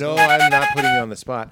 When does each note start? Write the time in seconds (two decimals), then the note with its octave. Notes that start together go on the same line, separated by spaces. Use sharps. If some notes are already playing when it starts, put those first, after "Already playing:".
0.17 G#5
0.29 F#5
0.39 F#5
0.51 G#5
0.61 G#5
0.77 G#5
0.83 F#5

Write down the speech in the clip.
no, going. I'm not putting you on the spot.